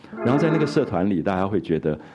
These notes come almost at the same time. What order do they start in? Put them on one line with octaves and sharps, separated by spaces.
A3 F4 G#4 D4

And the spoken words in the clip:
然后在那个社团里，大家会觉得